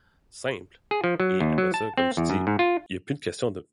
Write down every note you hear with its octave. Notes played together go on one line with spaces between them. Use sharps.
G#4
F3
F#3
D#2
F#3
A5
C4
E2
F#2
G#2
F4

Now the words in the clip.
simple. Et après ça, comme tu dis, il n'y a plus de question de...